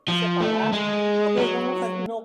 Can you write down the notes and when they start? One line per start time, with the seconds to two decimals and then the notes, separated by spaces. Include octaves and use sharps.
0.08 F3
0.40 A3
0.73 G#3
1.37 F#3